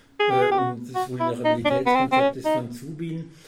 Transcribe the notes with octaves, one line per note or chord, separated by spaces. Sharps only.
G#4
G4
G#4
G4
F#4
F#4
E4
D#4
D4
C#4
B3
C4
C4
C#4
D#4